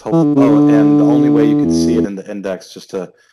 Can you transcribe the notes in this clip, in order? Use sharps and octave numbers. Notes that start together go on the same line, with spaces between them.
E3
D3
C#3
D3
E2